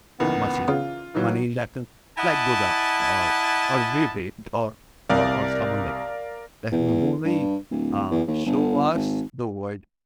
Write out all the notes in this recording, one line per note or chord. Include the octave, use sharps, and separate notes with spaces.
C#2 E3 A#3 B3 D#4
C#3 F4
E3 F#3 D#4
E4 D#5 F#5 G#5 A5
C2 A#4 D5 F5
E2
G2
D1
E2
D#2
G1
G#1